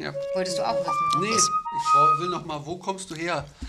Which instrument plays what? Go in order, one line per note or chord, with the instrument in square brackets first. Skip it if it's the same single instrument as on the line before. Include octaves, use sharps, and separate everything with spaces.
[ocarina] C#5
D6
D#6
A#5
D#6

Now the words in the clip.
Ja. Wolltest du auch wissen, ne? Nee, Was? ich will noch mal, wo kommst du her?